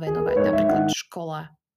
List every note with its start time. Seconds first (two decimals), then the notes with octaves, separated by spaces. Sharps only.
0.07 G#4
0.17 A#4
0.27 B4
0.36 G#2 C#5
0.53 E5
0.69 D#3 F#5